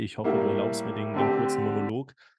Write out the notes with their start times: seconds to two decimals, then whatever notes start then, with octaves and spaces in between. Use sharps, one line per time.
0.24 A2 G3 A#3 E4
1.14 D3 A3 C4 G4